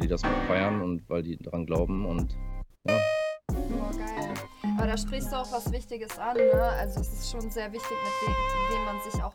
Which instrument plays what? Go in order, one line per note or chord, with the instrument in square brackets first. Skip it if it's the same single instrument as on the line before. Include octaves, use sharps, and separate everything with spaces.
[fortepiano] G#2 B2 D#3 B3 C4 D4
[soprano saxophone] D#5
[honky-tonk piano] C#4 D4 F4 F#4
G#3 A#3 B3 C#4
E4
D3 F4 A5 B5 A#6
G#1
[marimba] G#3
A#4 C5
[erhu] C5